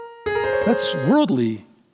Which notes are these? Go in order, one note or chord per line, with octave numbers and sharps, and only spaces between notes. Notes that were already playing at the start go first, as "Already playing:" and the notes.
Already playing: A#4
G#4
A#4
C5
C#5
C5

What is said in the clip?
That's worldly